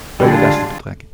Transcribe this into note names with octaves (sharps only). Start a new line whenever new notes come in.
D3 G3 G#3 D4 F4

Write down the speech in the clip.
bij de les te betrekken.